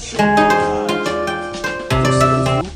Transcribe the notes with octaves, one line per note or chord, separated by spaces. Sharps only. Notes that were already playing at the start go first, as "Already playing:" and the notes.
G#3
D#4
C5
F4
D5
G5
C5
C3
D5
E5
C4